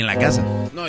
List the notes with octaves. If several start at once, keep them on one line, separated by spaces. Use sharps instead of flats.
G#2 B2